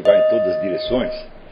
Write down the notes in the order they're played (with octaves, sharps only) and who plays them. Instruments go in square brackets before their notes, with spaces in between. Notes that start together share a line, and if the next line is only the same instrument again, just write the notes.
[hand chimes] D#5